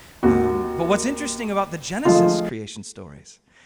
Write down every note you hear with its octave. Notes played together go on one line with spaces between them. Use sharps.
D#2 F#4
F3 G#3 A3 F4